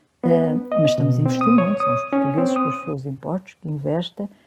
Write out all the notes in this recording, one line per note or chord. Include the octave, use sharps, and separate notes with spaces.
B3
D#5
B2
C4
D#6
C#5
D#6
C#4
C4
D#6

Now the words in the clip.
Uh, mas estamos a investir muito, são os portugueses com os seus impostos que investem